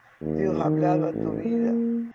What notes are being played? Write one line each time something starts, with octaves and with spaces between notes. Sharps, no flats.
D#2
D#3
A1
A#3